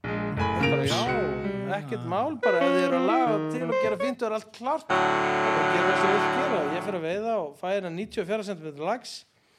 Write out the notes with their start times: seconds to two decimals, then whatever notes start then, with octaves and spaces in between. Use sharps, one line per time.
0.04 A#1 G#3
0.37 F#1 A2 G#5 B5
0.60 C#3 A#3 A#4 A#6 D7 F7
0.90 A#2
1.06 C#2 F#4 C#7
1.44 G3
2.43 B4
2.60 C#4
2.92 C4
3.08 E4
3.26 D#3
3.60 E3
3.72 C5
4.00 C#5
4.90 A2 D3 F#3